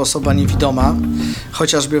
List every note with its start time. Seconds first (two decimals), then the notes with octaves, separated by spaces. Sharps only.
0.23 D1 F#2
0.44 F#1
0.61 G#2
0.80 D#2 D4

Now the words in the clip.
osoba niewidoma. Chociażby